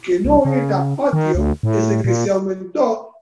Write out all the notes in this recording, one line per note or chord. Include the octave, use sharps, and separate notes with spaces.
C2
C#3
D#3
D2
A2
A#2